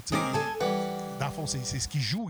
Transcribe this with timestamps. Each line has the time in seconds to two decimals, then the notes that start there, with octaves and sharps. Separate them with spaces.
0.12 G#3 C4 G#4 A#4 D6
0.33 A4 G#5 A5
0.61 E3 G3 F#5